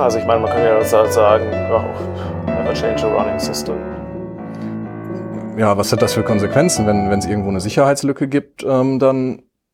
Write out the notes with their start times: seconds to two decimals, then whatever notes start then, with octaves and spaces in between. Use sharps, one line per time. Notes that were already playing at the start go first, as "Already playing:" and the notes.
Already playing: F#2
0.09 F#1 E5
0.33 D3 F#5
0.47 D5
0.57 D3 E5
0.75 B4
0.81 F#1 D5
1.05 F#1 B4
1.29 F#3 D5
1.52 F#3 E5
1.76 F#1
2.00 F#3
2.24 E2
2.47 D2 E5
2.66 D5
2.71 D3
2.83 E5
2.95 D3
3.01 E5
3.19 D2 E5
3.43 D2
3.66 F#3
3.90 A1
4.15 F#3
4.38 A1
4.62 A2
4.85 A1
5.09 F#3
5.33 A2
5.57 A2
5.81 A2
5.97 D5
6.05 A1 B4
6.28 A1 D5
6.52 A1 E5
6.76 E1 F#5
7.00 E1
7.24 E1